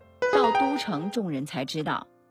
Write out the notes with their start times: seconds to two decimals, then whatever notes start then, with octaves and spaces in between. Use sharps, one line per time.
0.22 B4
0.33 G#4
0.44 A#5
0.55 G5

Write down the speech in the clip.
到都城，众人才知道，